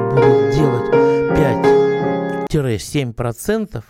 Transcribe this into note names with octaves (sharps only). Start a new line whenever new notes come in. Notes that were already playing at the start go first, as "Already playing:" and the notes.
Already playing: C#3 G3 A#3 F4
A#4
C#3 G#4
G3 A#3 F4
C#3 A#4
F3 G#3 C#4 G4
C#3 G#4
F3 G#3 C#4 G4